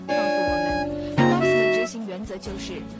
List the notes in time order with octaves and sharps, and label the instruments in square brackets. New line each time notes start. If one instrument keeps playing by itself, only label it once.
[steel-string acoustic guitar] D4 F4 C#5 [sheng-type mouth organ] G#5
[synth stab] C#3 A#3 [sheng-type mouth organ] C4 A#5 [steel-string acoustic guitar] D#4 [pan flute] F4
[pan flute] F#4 [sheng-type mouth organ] E5